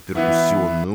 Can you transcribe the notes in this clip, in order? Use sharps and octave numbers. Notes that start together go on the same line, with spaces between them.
E3 B3 E4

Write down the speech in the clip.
перкуссионную